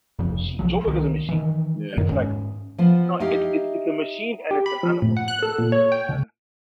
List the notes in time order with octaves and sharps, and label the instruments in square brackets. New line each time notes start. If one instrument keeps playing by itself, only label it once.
[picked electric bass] F1 C2 F2
B1 F3 F#3
C2 D#3
D#3 E3
E1 F#2 D#3
G#2 C#4
[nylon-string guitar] F3 B3 C5
D#4 E4 G4 F5
[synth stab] G4
B5
F3
A2
F#5
F#6
A4
A#2
C#5
G5
C#2